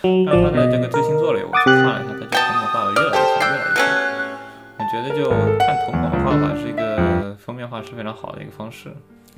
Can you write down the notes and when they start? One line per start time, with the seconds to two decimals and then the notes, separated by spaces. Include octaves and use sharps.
0.04 F#3
0.31 A1 F3 D5
0.54 B2 D#5
0.94 A#4
1.53 F#5 D6 D#6 A6
1.66 C3 G4 F#6
2.32 B2 G5 A5 D#6
2.96 D5 F6
3.13 G4 A4 C5
3.40 D5 G5 E6 F#6 C7
3.76 B2 A3 C#4
4.80 A5
5.10 A#4
5.30 G#1
5.47 A4
5.60 F#5
5.93 E2
6.13 C#2
6.30 D3
6.50 D4
6.78 E5
6.98 F2